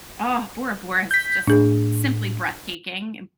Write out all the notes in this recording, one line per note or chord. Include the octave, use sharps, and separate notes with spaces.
G6 B6
A2 D4 G#4